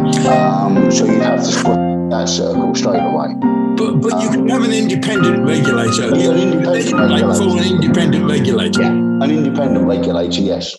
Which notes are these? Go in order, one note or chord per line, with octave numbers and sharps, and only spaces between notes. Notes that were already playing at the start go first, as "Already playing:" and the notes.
Already playing: C3 D#3 G3 A#3
C5
D#5
C3 F3 A#3 C5
C5
D#5
F2 F3 C4 F5
C3 G3 A#3 G5
F5
G5
C3 G3 A#3 A#5
C3 G3 C4
F6
A#2 G3 C4 D#6
F6
D#6
C3 F3 C4
D#6
G2 F3 A#3 F6
G2 F3 A#3
A#2 F3 A#3 F6
F2 F3 C4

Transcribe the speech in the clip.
Um, so you'd have to square that circle straight away. But, but you um, can have an independent regulator. An independent regulator. For an independent regulator. Yeah, an independent regulator, yes.